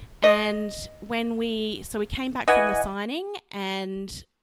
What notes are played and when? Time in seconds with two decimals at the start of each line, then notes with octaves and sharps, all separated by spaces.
0.24 D#5
2.48 E3 D#5 F#5 G#5